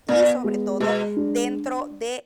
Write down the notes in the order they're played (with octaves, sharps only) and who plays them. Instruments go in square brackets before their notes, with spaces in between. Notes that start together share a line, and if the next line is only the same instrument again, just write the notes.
[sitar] A#2 [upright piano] B3
[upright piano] G#3
[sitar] B2 [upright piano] G#3
[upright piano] D4